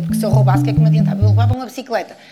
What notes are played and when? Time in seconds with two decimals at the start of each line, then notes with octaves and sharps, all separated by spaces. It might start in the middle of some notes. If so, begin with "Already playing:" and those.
Already playing: E3
0.10 A3
0.33 C3
0.54 D4
0.77 D#3
0.99 G3
1.22 G#2